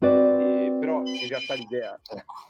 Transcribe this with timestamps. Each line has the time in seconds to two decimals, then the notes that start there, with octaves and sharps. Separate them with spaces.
0.02 C4 F#4 B4 D5